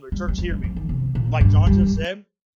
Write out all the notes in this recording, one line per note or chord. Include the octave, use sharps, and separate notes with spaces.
G3
G3
F3
G2
F3
D#3
C3
A#2
G2
G3